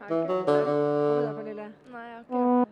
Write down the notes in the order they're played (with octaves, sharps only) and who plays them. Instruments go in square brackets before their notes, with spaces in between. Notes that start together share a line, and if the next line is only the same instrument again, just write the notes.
[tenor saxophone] E3
F#3
D3
D3
[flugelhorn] B3